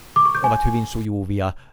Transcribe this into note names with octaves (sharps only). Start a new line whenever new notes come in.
D6
C#6
G6
G#5